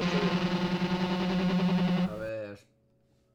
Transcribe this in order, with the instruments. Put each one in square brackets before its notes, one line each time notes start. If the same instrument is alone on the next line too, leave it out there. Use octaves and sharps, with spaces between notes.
[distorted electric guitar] F3 F#3